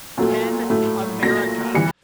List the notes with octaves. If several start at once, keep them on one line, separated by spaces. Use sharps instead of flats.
A#2 F#3 A3
A2 F#3 A3
A#2 F#3 A3 A#6
E3 G3 C#7